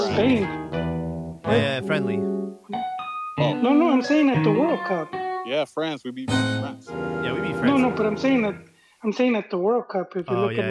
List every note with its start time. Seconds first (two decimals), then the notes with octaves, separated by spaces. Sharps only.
0.09 G1 D#2 E4 A4 D#5
0.42 D#3 G#4
0.72 E2 B4 D5
1.44 E2 A2 E3 G#3
1.79 G3 A3 C#4 F#4 G#4
2.73 F#5
2.99 D#6
3.38 D3
3.51 B3
4.04 C#5
4.34 D#3
4.55 F#3
4.69 F4
5.13 F#4
6.28 A2 G#3 C4 D#4 F#5
6.88 E2 G2 C#3 F4 G#4 A#4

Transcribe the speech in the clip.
Spain. Right. Yeah, friendly. Oh No, no, I'm saying at the World Cup. Yeah, France. We beat France. Yeah, we beat France. No, no, but I'm saying that I'm saying at the World Cup, if you Oh, look yeah, at yeah.